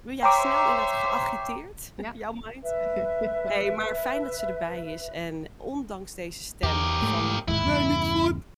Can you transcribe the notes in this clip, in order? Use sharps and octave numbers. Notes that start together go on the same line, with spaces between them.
C5 C#5 E5 G5 A#5 D6
B4 E5
E2 G4 A#4
G#2 A3
D1 D#2 G#2 E4
E2 G2 C#3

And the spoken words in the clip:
Maar ja, snel inderdaad geagiteerd. Ja. Jouw mind. hey, maar fijn dat ze erbij is. En ondanks deze stem van, nee, niet goed.